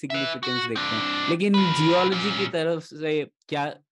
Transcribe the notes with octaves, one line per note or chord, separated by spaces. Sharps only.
B4 E5
F#4
C4 D4
F4 B4
A#2 C#4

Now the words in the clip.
सिग्निफिकेंस देखते हैं, लेकिन जियोलॉजी की तरफ़ से क्या